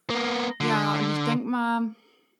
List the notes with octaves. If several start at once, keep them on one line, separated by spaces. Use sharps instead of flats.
A#3 B3
D3